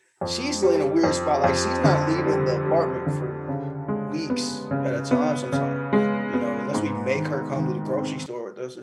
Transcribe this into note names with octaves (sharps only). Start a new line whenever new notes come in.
F2
G3
F2
F2
D3
G3
G3
D3
C#3
G#3
B3
C#3
B3
C#3
G#3
B3
G#2
D#3
D#3
C4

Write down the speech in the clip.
she's in a weird spot. Like she's not leaving the apartment for weeks at a time. Sometimes, you know, unless we make her come to the grocery store with us or